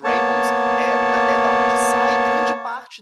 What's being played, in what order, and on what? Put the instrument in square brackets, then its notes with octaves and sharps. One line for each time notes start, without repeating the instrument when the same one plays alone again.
[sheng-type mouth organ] A#3 B3 C#5 A5